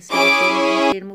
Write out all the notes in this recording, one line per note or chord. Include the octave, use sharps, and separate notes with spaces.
C#4 E4 G#4 D6